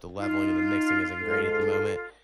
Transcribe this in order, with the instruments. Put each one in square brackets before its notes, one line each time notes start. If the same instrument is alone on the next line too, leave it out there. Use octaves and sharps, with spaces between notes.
[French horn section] D#4 [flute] F4
[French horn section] G#2 [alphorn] A4